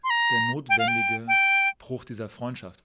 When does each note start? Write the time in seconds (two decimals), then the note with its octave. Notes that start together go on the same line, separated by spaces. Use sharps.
0.04 C6
0.10 A#5
0.69 G5
0.79 F5
0.88 G5
1.28 G5